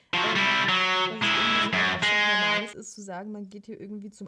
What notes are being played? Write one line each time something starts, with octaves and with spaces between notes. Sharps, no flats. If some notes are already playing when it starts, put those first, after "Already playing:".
F3 F#3
G3 E4
F#3
G#3 E4
F#2
G#3